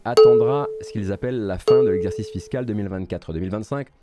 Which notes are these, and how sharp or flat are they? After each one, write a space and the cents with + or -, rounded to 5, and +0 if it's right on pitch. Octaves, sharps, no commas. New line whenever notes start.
A4 -15
A4 -25